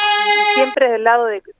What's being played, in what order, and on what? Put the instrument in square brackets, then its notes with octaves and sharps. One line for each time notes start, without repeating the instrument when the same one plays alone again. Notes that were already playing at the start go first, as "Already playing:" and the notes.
Already playing: [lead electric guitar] G#4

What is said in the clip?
y, siempre del lado de,